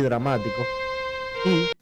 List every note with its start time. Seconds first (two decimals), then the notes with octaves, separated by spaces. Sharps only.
0.24 C5
1.38 A#4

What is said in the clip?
dramático, y